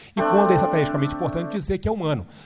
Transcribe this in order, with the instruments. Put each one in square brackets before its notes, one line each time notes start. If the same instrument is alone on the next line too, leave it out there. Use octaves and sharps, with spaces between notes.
[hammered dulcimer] A3 C4 D4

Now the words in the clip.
e quando é estrategicamente importante dizer que é humano.